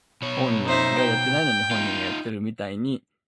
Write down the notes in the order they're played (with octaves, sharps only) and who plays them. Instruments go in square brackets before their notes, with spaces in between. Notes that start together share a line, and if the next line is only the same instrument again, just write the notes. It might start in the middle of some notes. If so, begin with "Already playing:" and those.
[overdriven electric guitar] B2 C#5
[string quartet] D#4 C5 E5
G5
[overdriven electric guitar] D#4 F4